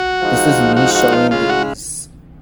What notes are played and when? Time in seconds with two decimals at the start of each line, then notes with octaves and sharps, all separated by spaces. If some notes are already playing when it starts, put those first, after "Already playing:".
Already playing: F#4
0.22 F3 G#3 D#4
0.77 F#4
0.95 F#4
1.12 F4
1.31 C#3 G#3 C#4 F4
1.49 F#4